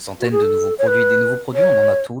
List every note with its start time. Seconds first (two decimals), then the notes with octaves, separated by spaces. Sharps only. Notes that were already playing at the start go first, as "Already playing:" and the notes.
0.20 F#4
0.32 G#4
0.43 A4
0.78 C#5
0.87 B4
1.54 C#5